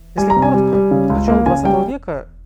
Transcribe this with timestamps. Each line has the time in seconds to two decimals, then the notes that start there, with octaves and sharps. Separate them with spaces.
0.18 G3 G#5
0.30 A#5
0.36 C3
0.42 G#5
0.54 G3
0.73 G3
0.91 C#3
1.10 C#2
1.28 A#3
1.46 C#3 G#5
1.65 G3 G5